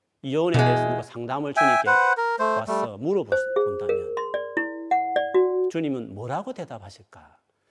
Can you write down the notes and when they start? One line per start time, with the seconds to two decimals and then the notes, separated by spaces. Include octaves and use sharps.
0.54 E2 B2 G#3
1.57 E5 G5 G#5
1.86 B4 C5 F#5
2.17 A#4
2.39 A3 C5
2.67 G3 A3
3.32 C5
3.56 G#4
3.89 A#4
4.17 C6
4.34 D5
4.57 E4
4.91 F#5
5.16 D5
5.34 F#4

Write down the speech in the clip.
이혼에 대해서 누가 상담을 주님께 와서 물어본다면 주님은 뭐라고 대답하실까